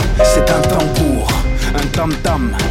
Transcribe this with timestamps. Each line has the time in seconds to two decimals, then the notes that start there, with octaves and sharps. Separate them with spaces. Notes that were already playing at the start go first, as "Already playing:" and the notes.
0.19 F#4 C5 D#5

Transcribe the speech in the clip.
C'est un tambour, un tam-tam,